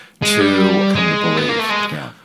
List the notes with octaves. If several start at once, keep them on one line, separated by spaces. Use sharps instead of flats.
G#3
G3
G#3
B3
A#3
A3
G#3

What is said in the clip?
to come to believe. Yeah.